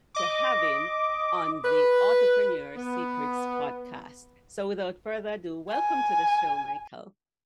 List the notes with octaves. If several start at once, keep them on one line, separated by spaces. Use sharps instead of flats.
D#5 D6
B4
B3
G#5